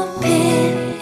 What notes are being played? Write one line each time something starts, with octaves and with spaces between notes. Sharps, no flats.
B2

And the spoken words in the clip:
P1